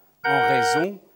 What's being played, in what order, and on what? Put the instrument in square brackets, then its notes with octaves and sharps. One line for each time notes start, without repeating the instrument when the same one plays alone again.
[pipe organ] A#4 F#5 G6